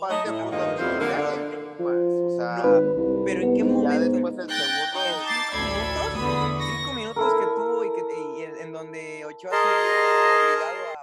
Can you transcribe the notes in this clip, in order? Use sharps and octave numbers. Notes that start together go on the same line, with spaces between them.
F#3 A3 D#4 C#5 D#5
A2
G2 D#3 F3 G#3 A#3 D#4
F2 B2 G3 E4 C5 F5
D3 A#3
D3
F3
G#1 B4
C2
B3
G#2
G5 F#6 G6 A6 A#6
D#4 G6
A5 D6 A6 C7
A1 D2 A4 D5 B5 G#6
E2 D3 B3 B5 D#6
C#6 A#6
E4 A4 A#4
G#4 A#4 D#5 A5 A#5 C6